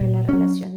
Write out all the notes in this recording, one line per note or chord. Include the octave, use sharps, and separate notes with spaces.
A#2
F#3 C#4